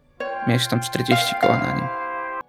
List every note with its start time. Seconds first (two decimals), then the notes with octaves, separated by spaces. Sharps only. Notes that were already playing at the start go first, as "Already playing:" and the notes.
0.20 F4 C5 C#5 G5
1.11 F5
1.42 E4 G4 C5 F5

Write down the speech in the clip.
Miałeś tam 40 koła na nim.